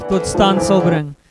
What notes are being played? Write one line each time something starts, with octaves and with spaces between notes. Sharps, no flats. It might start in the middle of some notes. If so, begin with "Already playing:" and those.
Already playing: D3 E3 B3
F2
F3
C3
E3
D3 E3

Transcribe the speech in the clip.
tot stand sal bring.